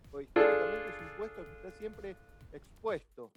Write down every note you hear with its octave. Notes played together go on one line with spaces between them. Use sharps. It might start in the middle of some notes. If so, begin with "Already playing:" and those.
D4 F4 G#4 A4